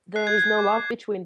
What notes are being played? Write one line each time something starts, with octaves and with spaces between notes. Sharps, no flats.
F#6 C7
G#6
F#6 G#6
D6